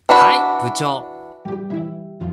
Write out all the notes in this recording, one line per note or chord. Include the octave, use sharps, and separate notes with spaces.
E3 D4 F#4 B5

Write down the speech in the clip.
はい、部長。